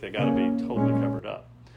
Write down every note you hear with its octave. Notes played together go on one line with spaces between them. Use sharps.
C#3 A#3 C#4
A#2 G#3 C#4